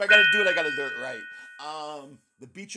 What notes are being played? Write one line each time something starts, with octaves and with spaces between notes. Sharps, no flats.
F#6 G6 A#6 D#7 E7 G7